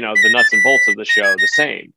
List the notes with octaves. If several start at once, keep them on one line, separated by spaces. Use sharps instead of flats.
B6
A#6
A6
B6
A#6
G#6
A#6
A#6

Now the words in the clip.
know, the nuts and bolts of the show the same.